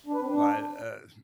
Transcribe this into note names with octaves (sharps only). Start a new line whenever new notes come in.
D4
B4
C4
D4